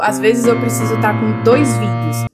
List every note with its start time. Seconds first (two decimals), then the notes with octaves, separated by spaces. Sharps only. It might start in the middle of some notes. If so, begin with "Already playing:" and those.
0.07 C3
0.44 A#2
0.80 A2
1.51 A#2